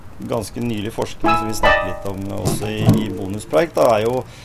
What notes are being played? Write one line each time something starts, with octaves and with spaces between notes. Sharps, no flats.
E4 G#5 E6
D5 D#5 G5 A5 B5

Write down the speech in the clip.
ganske nylig forskning som vi snakket litt om også i, i bonuspreik, da, er jo,